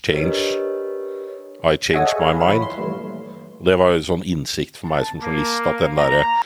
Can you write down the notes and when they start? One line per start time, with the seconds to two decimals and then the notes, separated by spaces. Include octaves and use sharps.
0.11 D4 G4 A#4 B4 C#5 D#5
1.93 A4 C#5 D#5 E5 F#5 G#5
2.07 G#4
2.19 B4 F5
2.40 G1 E3 F3 C#5 B5 E7
2.62 C6
2.78 G2 A#2 E3 A3
4.84 A5
5.22 A#3
5.98 A#5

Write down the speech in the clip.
change, I change my mind'. Og Det var en sånn innsikt for meg som journalist at den derre